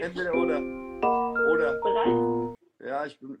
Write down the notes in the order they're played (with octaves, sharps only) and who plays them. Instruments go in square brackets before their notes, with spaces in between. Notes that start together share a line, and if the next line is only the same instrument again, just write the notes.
[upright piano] C4 F4 G4 [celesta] D7
[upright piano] A#3 D#5 E7 [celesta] F#5 B5 D6
[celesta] A#4 F6
A#4 A#5
[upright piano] A#2 B3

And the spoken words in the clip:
Entweder oder. Oder. Bereit? Ja, ich bin.